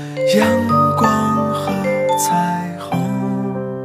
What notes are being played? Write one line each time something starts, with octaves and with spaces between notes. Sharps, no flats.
C5
D#6
C5
A5